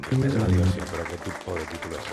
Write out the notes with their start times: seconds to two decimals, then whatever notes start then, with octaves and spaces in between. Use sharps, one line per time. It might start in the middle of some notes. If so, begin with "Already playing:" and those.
0.12 C3
0.23 C#3
0.35 A2
0.47 F#2